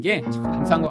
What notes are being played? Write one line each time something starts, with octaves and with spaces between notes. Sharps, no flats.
A#3
A#2
A#1
F#3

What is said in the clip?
게참 감사한 것